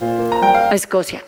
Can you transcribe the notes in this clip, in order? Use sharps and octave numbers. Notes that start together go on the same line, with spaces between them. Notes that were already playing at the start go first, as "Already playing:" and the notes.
Already playing: A#2 F4 C5
A#3
A#5
G3 G5
F5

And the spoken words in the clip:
Escocia.